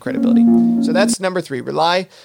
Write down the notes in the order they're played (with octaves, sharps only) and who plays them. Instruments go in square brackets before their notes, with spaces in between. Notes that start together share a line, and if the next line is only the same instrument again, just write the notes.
[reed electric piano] C4
[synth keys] A#3 [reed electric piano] C#4
[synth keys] A#3
[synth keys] F3 [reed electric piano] F4
[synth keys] D#4
[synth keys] A#3 [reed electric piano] C#4
[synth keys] A#3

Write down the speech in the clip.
credibility. So that's number three rely